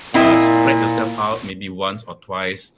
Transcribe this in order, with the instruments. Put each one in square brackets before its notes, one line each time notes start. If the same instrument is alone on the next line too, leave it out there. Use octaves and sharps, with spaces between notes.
[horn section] A#2 [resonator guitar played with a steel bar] C4 E4 D#5